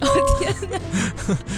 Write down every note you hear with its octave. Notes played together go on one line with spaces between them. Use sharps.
C#5 C6 C#6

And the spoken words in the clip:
哦天哪！